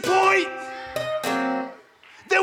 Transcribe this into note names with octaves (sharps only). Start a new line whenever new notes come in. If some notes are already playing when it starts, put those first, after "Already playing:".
G4 B4
C4
D#5
F#3 G#3 A#3 C4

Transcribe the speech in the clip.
point. There